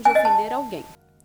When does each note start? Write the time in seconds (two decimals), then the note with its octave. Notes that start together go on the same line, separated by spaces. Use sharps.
0.05 G#5
0.15 D#5
0.25 A5